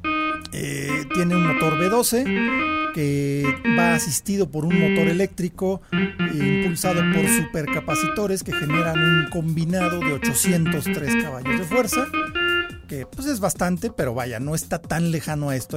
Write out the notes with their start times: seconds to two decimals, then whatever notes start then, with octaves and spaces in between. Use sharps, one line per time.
0.04 D#4
0.89 C4
1.10 D#4
1.32 D#4
1.45 C4
1.57 D#4
2.26 G3
2.36 A#3
2.48 C4
2.59 D#4
3.44 C4
3.65 A#3
4.70 G3
5.92 F3
5.98 G3
6.19 F3
6.40 G3
6.84 D#3
6.98 F3
7.11 G3
7.26 A#3
7.67 C4
7.90 D#4
8.52 F4
8.70 C4
8.74 D#4
8.95 F4
9.81 D#4
10.01 C4
10.22 A#3
10.44 G3
10.66 F3
10.86 G3
11.07 A#3
11.46 C4
11.50 A#3
11.71 C4
11.92 D#4
12.14 D#4
12.35 F4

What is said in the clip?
eh, tiene un motor V12 que va asistido por un motor eléctrico eh, impulsado por supercapacitores que generan un combinado de 803 caballos de fuerza, que pues es bastante, pero vaya, no está tan lejano a esto.